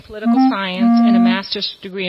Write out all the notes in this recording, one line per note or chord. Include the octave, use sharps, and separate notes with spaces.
A#3
C4
A#3